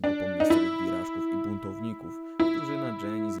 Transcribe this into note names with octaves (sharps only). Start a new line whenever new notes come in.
D4
D#4
E4
E4